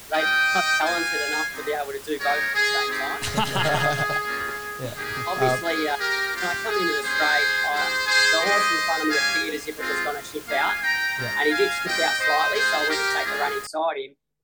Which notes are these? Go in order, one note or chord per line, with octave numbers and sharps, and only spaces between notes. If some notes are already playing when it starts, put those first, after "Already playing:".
G3 C#4 F4 D#5 G5
A#3 F4 F5 G#5
C4 D#4 G4
G3 A#3 D#4 G4 A#4 C#5
G#4
C4 D#4 G4 G#4
G3 A#3 C#4 F4
G3 A#3 C#4 F4
A#3 D#4 G4 G#4
G#3 C#4 G4 G#4
G4 A#4
G3 C4 F4 G4
G#4
A#3 C#4 G4 G#4 C5
G#3 D#4 G4 G#4 C5
G#4 C5
G#3 D#4 G4 C5 D#5
G3 C#4 G4 F5 G#5
G#3 C4 F4
A#3 D#4 G4 F5 G#5
G5 A#5
G#3 C#4 F4 G5 A#5
F5 G#5
G#3 C4 G4 D#5 G5
C5 D#5
A#3 F4 G#4 C5
G4 A#4
G#3 C#4 F4 G#4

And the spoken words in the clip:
They're not talented enough to be able to do both at the same time. yeah, Obviously, uh, when I come into the straight, I, the horse in front of me appeared as if it was going to shift out. Yeah. And he did shift out slightly, so I went to take the run inside him.